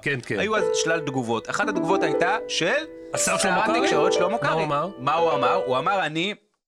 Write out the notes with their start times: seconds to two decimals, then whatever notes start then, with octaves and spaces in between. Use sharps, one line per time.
0.56 A4
0.61 B4
1.62 D4
1.75 E4
1.88 G4
2.01 A4
2.14 B4
3.14 D5
3.28 E5
3.41 G5
3.54 A5
3.66 E4
3.79 G4
3.92 A4
4.04 B4
4.16 D5
5.18 B4
5.31 D5
5.45 B4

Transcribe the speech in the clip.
כן, כן. היו אז שלל תגובות. אחת התגובות הייתה של השר שלמה שר קרעי? התקשורת שלמה מה קרעי. הוא אמר? מה הוא אמר? הוא אמר, אני